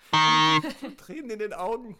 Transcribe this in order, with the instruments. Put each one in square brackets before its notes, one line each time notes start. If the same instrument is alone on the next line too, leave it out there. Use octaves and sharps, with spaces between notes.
[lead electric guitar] D#3